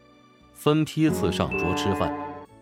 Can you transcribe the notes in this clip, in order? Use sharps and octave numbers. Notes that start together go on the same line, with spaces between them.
F#2 F#3 G#3
D3 G4 E7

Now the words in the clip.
分批次上桌吃饭，